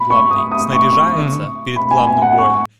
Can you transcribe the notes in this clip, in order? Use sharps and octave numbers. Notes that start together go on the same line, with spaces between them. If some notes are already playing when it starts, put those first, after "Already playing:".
Already playing: B5
C#6
D#6
D#6
C#6
C#6
B5
G#5
G#5
F#5
C#6